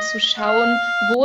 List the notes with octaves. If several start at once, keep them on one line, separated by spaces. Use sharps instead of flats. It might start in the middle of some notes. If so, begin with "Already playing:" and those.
Already playing: D#5
F5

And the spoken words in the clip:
zu schauen, wo